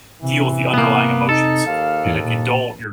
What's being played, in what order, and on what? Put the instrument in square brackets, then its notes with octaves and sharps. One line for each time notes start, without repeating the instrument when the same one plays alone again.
[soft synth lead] C3 [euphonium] E3
[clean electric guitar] A#3 B3
[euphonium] D#4 [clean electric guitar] A4
[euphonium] D#2 [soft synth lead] F5
[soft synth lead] A#2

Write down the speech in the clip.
deal with the underlying emotions. And Yeah. if you don't, you're